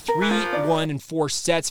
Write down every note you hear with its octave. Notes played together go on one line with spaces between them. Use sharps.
A#4
E3
F3 F4
D5